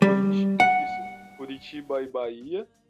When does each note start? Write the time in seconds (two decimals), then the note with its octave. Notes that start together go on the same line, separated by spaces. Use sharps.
0.02 G3
0.60 F#5